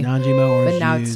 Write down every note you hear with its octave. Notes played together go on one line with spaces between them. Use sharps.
C5